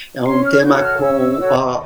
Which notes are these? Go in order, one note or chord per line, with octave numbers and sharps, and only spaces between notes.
C#4 C6
F6
G#6
F#4 A4 C#5 G6
F6
C#4 E6
F#4 A4 C#5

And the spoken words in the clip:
É um tema com